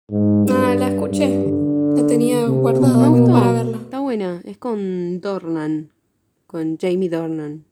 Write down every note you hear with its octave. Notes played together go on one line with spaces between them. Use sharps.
G#2
G2
G2
D3
C3
B2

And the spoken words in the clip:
Ah, la escuché. La tenía guardada para verla. Está buena. Es con Dornan. Con Jamie Dornan.